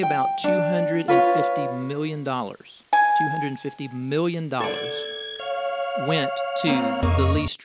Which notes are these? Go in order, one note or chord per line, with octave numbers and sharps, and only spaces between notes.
G5
D4
F4 B4 C#5
G#5
A4 D5 G#6
C#5 F5
A#3 C4
F2 A#3 D#5 C#6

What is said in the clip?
about 250 million dollars, 250 million dollars went to the least